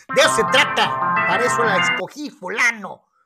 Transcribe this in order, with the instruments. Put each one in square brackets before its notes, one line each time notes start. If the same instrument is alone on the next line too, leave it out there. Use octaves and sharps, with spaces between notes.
[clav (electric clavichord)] C4
C3
F3
C5
A3 D5
C4
C3
F3
A3 E5
C4
C3
F3
B3 F5